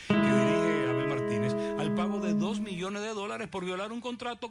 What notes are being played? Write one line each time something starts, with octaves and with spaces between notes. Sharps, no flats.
G#3 E4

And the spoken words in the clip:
que dirige Abel Martínez, al pago de dos millones de dólares por violar un contrato